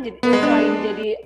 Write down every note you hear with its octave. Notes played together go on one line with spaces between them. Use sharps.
B3
G#3
D4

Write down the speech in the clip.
jadi, uh, selain jadi